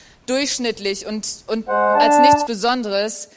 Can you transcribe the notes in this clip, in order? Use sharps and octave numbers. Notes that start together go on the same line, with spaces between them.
G#3 C5 F#5
D4 A5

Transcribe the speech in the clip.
durchschnittlich und, und als nichts Besonderes.